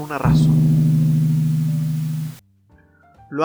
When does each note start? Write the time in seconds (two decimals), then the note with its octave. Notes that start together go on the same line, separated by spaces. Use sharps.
0.25 C3 D#3 A#3 B3